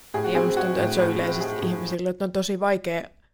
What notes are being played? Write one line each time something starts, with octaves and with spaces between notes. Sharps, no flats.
A2 G#4
F#4
C4 G#4
G#3 F#4
A2
A2
C4
G#3 G#4
A2